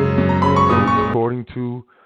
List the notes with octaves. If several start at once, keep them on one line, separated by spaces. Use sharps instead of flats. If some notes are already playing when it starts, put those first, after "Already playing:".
Already playing: F#2 C#3 G#3 E6
F#2
A#5
C#3 G#3 B5
C#6
A#2 D#6
C#6
G#3